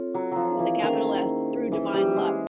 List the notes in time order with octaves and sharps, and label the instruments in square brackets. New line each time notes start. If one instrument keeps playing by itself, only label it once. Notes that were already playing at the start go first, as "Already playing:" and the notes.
Already playing: [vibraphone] C4 F4 A4 C#5
[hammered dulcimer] F#3
F3 F#3
E3
[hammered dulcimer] D#3 [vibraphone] A#3 C#4 E4 G#4 C5
[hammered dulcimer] E3
G3
G#3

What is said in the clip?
with a capital S through divine love.